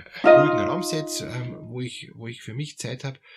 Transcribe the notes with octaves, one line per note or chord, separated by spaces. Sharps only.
D#4 F4 D#5